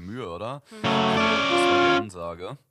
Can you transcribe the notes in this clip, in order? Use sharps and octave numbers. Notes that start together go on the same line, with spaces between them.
C#3 F#3 A3
C#4 D5
F4